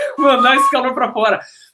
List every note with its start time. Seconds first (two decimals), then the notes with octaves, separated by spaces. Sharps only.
0.19 C#6
0.37 D#6
0.55 C#6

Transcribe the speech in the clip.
mandar esse calor para fora.